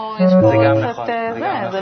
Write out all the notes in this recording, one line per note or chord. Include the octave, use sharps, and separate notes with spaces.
F#3
F#3
A2
A2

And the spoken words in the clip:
זה גם נכון, אה, זה זה, גם זה נכון.